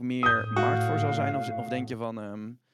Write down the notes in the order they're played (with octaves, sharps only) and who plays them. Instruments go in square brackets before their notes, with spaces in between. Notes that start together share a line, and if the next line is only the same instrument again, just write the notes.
[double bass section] A2 [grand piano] D#6 G6
[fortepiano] F#4 [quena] F5